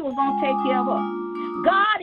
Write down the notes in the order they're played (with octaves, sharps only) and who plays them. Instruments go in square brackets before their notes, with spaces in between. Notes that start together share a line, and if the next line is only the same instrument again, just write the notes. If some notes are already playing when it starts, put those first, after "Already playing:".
[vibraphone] G#5
G#3 C#4 F4 G5
G#5
D6
D#6
G#3 C#4 F4 D6
A#3 D4 F4
A#3 D4 F4 D6
D#6
E6
D#6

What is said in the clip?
was going to take care of us. God